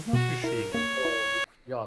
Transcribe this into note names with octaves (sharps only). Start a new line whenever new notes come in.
B2 F#4
E4 A#4
A#3 C#5
E4